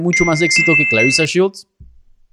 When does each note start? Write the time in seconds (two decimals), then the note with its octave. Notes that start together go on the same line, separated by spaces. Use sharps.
0.13 C7
0.56 E7
1.00 C7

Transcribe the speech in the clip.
mucho más éxito que Clarissa Shields?